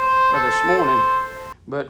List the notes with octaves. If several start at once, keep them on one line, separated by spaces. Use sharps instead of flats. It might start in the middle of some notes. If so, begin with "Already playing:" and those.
Already playing: C5
A4
C5